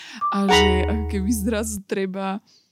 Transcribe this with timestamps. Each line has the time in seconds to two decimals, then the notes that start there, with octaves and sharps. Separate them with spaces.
0.21 D6
0.49 D#2 G#4 F#5 A#5 B5